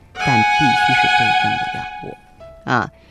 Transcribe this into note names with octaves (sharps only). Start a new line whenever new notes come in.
F#5 G#5